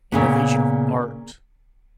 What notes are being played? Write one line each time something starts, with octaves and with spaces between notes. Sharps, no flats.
A#2 C#3 B3